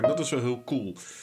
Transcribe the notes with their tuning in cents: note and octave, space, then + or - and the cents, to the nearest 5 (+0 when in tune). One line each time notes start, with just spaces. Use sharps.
D#5 +15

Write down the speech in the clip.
En dat is wel heel cool.